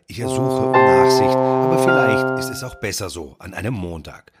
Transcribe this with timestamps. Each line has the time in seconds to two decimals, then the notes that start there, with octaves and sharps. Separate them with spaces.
0.22 C3
0.74 G4 C5 A5
1.88 F5